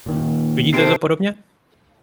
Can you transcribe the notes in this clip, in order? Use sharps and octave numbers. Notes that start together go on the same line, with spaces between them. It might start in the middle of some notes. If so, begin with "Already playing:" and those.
A#2 D#3
C3 C4 A4 C7 D7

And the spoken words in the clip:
Vidíte to podobně?